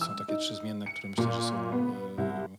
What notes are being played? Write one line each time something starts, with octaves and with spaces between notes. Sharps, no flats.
E6
D#4
C#7
A#2
B3
C2